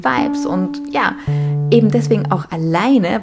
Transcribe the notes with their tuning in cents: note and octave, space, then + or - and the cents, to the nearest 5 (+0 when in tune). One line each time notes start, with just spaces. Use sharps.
D4 -35
D3 -15